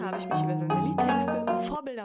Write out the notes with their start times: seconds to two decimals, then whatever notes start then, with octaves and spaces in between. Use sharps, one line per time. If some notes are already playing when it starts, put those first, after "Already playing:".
Already playing: F#3
0.13 F4
0.31 D#3 F#4
0.70 F#2 G#4
0.98 B3
1.09 A#3 C#4
1.28 D#4
1.47 F#3 F4